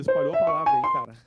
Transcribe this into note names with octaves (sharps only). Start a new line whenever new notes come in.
C5
E5
C#6
G#5
C6